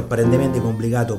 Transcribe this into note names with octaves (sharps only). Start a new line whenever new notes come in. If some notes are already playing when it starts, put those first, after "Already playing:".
F2 C3 F3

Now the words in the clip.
apparentemente complicato